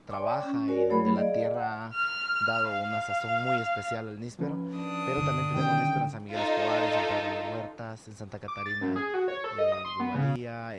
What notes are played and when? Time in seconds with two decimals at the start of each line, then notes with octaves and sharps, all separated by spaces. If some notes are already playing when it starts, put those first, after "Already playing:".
0.10 C#5 D5 G5 G#5 C6 D6
0.42 C#4 C#6
0.68 F#4 A#4 C#5 D5 G#5
0.90 F#3 A3 E4 G#4 C#5 B5
1.15 G#4 D5 D#5 F5
1.54 F#5
1.93 F6
2.67 F5
4.39 F3 C#4 B4
4.75 D4 D#6
5.18 G2 D3
5.55 D#3 G3 C#4 G5
6.33 D4 D#4 F4 A4
8.48 D6
8.66 A6
8.81 F#2
8.96 G#4
9.14 F#4
9.28 C#5
9.44 A4
9.58 D#5
9.72 D#6
9.85 C6
10.00 B3
10.15 C#3